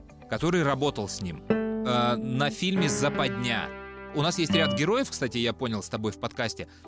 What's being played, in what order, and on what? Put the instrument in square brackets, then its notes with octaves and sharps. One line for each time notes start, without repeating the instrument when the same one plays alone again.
[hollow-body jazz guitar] A3
[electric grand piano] C#3 G3 G#3
G3
[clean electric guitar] G2 D5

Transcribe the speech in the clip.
который работал с ним э, на фильме «Западня». У нас есть ряд героев, кстати, я понял с тобой в подкасте,